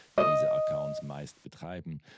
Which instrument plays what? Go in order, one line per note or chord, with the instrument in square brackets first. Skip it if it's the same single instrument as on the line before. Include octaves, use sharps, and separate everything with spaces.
[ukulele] D#5